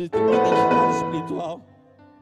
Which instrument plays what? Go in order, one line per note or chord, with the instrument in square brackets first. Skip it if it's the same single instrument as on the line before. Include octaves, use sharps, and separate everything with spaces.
[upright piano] A2 A3 A4
C5
B3 B4
E3 B3 B4
B3 B4